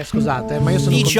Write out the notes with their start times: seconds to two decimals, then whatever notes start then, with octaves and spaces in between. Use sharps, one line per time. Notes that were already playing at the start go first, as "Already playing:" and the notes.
0.14 A3
0.60 C#3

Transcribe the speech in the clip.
eh, scusate, ma io sono 18.